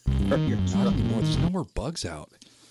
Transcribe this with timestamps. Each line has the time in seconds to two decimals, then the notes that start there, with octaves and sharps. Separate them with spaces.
0.07 C2
0.20 G2
0.36 D#3
0.47 G#2
0.59 F#2
0.74 G3
0.91 G1
1.03 A#2
1.21 D#3
1.34 F1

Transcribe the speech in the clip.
or your Not anymore. There's no more bugs out.